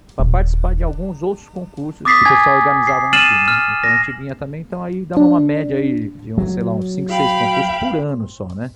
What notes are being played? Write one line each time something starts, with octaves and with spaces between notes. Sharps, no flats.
D#1
D6 D#6 A6 B6 C7
G#5 G#6
C7
F6 A6 C7 D#7 E7 F#7
F6
A#6
D4
F#3
F5 G5 B5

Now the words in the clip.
para participar de alguns outros concursos que o pessoal organizavam aqui, né? Então a gente vinha também, então aí dava uma média aí de uns, sei lá, uns 5, 6 concursos por ano só, né?